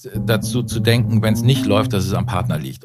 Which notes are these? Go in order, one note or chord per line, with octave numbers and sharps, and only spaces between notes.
A#2 G3
A#2 A3
A2 A3
A2 G#3
A#2 A#3
A#2 C4
B2
B2
B2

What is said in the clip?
dazu zu denken, wenn es nicht läuft, dass es am Partner liegt.